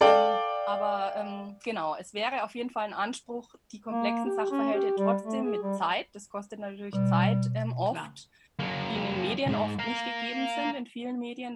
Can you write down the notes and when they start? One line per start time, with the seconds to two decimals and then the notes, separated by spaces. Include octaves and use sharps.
0.01 A4 D5 F5 G5
3.91 A#3
4.25 G4
4.51 C#4
4.74 G4
4.98 G3
5.24 A3
5.44 G#4
5.62 G3
6.93 B2 G3
8.59 F#3 A#3
9.47 C#2 G#2
9.79 F5 A#5